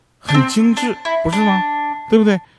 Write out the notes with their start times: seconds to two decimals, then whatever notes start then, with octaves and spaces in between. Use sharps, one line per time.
0.28 D4
0.34 C4
0.77 D4
1.05 E4
1.33 D4